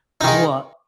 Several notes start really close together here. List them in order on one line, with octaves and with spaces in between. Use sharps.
D#4 D#3 G#3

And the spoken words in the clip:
我